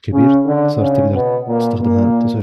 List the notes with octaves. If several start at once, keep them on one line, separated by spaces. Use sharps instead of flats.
C#3 C#4
D3 D4
C#3 C#4
B2 B3
A#2 A#3
A#2 A#3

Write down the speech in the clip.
كبير. صرت تقدر تستخدمها التصوير